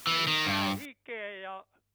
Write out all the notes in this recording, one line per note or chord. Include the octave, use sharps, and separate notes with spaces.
E3
D#3
G2